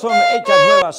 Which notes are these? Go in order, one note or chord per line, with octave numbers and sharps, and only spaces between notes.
F5
C#5